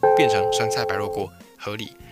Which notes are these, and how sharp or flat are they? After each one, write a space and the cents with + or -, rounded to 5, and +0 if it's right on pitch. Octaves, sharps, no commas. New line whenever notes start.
A4 -30 C5 -5 G5 +0